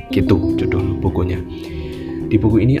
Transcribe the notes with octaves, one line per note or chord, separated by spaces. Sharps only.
C4
D#4
E4
F#4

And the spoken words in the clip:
gitu judul bukunya. Di buku ini